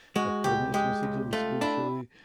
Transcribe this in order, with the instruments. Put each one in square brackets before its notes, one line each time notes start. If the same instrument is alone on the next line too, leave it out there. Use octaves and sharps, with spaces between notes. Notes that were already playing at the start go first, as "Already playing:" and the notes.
[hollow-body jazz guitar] G#3 [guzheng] F#4
[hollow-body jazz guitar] C#2 [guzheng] G4
[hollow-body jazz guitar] G#3 [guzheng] G4
[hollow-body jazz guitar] C#2
[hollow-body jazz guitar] A3 [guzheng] F4
[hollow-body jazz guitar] D4 [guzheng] E4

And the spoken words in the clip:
Tak prvně jsme si to vyzkoušeli